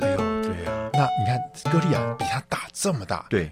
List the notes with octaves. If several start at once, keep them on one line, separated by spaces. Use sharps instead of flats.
C#4
A3
A2
F#5
D3
A#2
G5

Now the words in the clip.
哎呦，对啊。那你看，歌利亚比他大这么大，对。